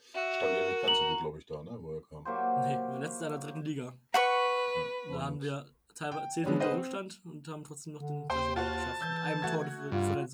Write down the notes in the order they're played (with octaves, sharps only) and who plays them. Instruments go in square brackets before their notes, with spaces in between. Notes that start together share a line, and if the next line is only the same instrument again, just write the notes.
[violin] F#4 [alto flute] E5
[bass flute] A#4
[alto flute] A#5 [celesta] F#7
[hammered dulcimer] F#3 A#3 G4 C5
[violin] B4 [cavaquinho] F#5 B5 C#6
[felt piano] G5
D3 G#3 B3 C#4 D4
G#4 B4 C5 D#5 F#5
C4
[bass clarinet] D3
[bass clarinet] D#2 [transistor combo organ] C5 [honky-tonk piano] G5
[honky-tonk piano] F4 F#4 C5 [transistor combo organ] A5
[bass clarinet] E3 [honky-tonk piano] E6 G6
[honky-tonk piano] A3 F#4 G#6
[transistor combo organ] G2 [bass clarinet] F4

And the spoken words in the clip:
Stand ihr nicht ganz so gut, glaube ich, da, ne, wo er kam. Nee, war letzter in der dritten Liga. Ja. Da haben wir teilweise 10 Punkte Rückstand und haben trotzdem noch den Klassenhalt geschafft. Mit einem Tordifferenz